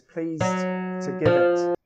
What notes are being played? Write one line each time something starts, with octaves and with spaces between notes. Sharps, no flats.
F#3
F3